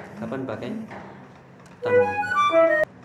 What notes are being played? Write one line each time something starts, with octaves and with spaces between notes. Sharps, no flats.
B4
G#5
F#6
D6
E4
D#5